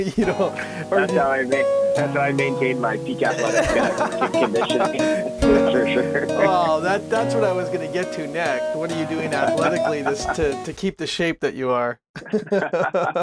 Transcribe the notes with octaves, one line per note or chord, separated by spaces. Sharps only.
G#2 D#3 F#3 B3 G#4
B4
C#5
D#2 C#3 E3
B4
D#4
E4
A#2 F#3 A#3 D#4
D#4
D#4
E4
E4
F#4
D#4
D#4
D#4
F#2 D#3 A#3 C#4
D#4
B2 F#3 A#3 C#4
D#4
D#4
G#2 D#3 G#3 B3
F#4
E4
C#4
D#4
E4
F#4
F#4